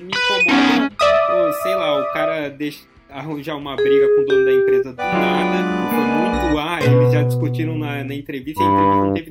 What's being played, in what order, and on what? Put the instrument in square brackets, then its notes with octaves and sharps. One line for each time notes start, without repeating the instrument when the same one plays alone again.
[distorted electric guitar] B4 B5
[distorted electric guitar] B3 D#4 [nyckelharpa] C#4
[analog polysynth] D5 E5 D#6
[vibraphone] G#4
G4
[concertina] B3 B4 D5 [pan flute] G5
[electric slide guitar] F#3 F4 [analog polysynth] G#3 D4
[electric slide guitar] A#3 [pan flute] G#5
[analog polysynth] B1 D3 A#6
[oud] B2 B4 C5
[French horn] G2 [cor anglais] B4